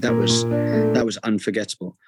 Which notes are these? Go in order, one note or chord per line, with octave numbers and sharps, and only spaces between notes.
A#2 A#4
A#2
D4
A3